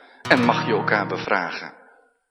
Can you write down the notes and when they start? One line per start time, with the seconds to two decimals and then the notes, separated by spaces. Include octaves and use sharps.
0.25 B2
0.31 F#3
0.37 A#2
0.43 D#3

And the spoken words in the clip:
En mag je elkaar bevragen.